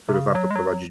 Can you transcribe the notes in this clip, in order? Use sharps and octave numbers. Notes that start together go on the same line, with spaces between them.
C3
C#3
F#3
G#3
F#3